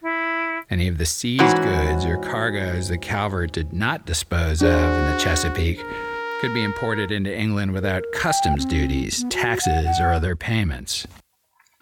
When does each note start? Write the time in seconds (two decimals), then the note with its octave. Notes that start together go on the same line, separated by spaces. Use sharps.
0.01 E4
1.39 G#2 E3 C#4 F#4
4.61 D4 F#4 G#4 C5
5.79 A#4
7.79 A#4
8.25 G5
8.57 C4
9.17 B3
9.33 F#4
9.61 F#5
9.85 F#5